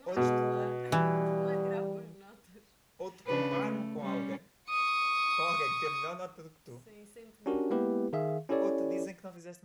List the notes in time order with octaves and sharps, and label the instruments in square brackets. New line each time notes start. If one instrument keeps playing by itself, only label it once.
[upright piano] B2 [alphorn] G#3
[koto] E3 [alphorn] G3
[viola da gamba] C#3 D4 B4
A3
G3 C#4
[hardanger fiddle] C#6 D#6
[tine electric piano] C#4 D4 F#4 G4 A#4
G#3 A#3 B3 E4 G4 B4
D#3 G#4 E5 F5
C#4 E4 G4 A4 C#5 D5